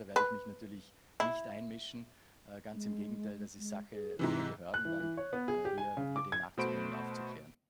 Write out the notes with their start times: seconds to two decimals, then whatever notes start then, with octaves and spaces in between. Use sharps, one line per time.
0.16 B4
1.20 E4
2.71 G#3
3.58 G#3
3.92 G#4
4.19 G#2 C3 E3 E4
4.74 F#6
4.85 E3
5.00 E3
5.17 C#5
5.33 B3
5.48 G#4
5.65 G4
5.78 G#5
5.97 C#3
6.16 D6
6.32 G#6
6.57 B2 A3 F#4 C5 B5 D7